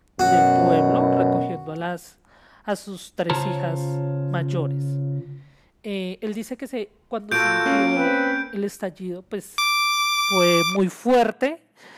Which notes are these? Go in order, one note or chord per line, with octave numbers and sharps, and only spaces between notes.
F#2 B2 F#4
C#3 F4 C5 C#5 A5 A#5
A#2 F4 F#4 A4 G6 D7
A#3 C#4 F5
C4 B4
D6